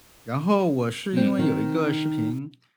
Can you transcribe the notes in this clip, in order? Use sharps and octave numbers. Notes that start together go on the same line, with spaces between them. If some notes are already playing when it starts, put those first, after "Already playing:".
C4
D#3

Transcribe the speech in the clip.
然后我是因为有一个视频